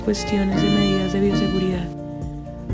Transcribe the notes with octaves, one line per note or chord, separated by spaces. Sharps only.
G#4
D#3 A#3 D#4 D5
D#3 A#3 D#4 D5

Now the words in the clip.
cuestiones de medidas de bioseguridad,